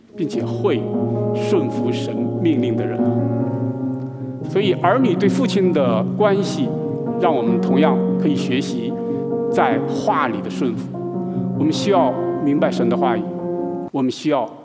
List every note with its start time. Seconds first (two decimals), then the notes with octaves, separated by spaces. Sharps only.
0.13 G#3
0.33 A#2
0.54 F#4
0.74 G#3
0.94 A#2
1.15 G#3
1.35 G#3
1.56 C#4
1.76 A#2
1.97 C#4
2.17 A#2
2.37 F#4
2.58 A#2
2.78 F#4
2.99 A#2
3.18 C#4
3.39 C3
3.59 C3
3.80 C3
4.00 C3
4.21 C3
4.41 D#3
4.61 C3
4.82 C3
5.02 F#3
5.23 C3
5.43 F#3
5.63 F#3
5.84 C3
6.04 C3
6.24 D#3
6.44 D#3
6.65 A#3
6.85 C#3
7.06 A#3
7.27 A#3
7.47 F#3
7.67 A#3
7.87 F#3
8.08 C#3
8.29 C#3
8.49 C#3
8.69 A#3
8.90 A#3
9.10 C#3
9.31 A#3
9.51 A#3
9.71 C#3
9.92 C4
10.13 C4
10.33 F#3
10.53 C4
10.74 C3
10.94 F4
11.14 F#3
11.34 C3
11.54 C3
11.74 C4
11.96 C4
12.16 F4
12.36 F4
12.57 F#3
12.77 F4
12.98 F4
13.17 F3
13.39 F3
13.59 C#4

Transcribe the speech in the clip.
并且会。顺服神命令的人啊，所以儿女对父亲的关系，让我们同样可以学习在话里的顺服。我们需要明白神的话语，我们需要